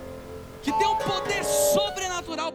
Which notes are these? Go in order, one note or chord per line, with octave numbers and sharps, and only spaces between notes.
A3
F3 G#4 B4 C#5
D3 D#3 G#3 C#4
F#5